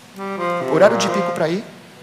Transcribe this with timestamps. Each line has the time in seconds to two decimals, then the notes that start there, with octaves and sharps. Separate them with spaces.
0.15 G3
0.38 F3
0.61 C3
0.85 A#2
1.08 F3